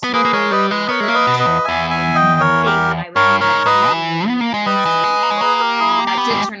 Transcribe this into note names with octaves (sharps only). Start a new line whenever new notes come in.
B3
A#3 G#4 B4
A#3
G#3 A#4 C#5
G3 B4 D#5
G#3 B4 D#5
B3 A#4 C#5
G#3 E5
A#3
B4 D#5
B2
B4 D#5
E2
E2 E5 G#5
E5 G#5
D#5 G5
A#4 C#5
G4 A#4
G2 A#4 C#5
G#2 A#4 C#5
G#2 B4 D#5
E3
B3
A#3
G#3
G3 B4 D#5
E3
G#3
A#3
G#3
C#5
A#3 G#4 B4
G4 A#4
E4 G#4
G4
A#3
B3
G#3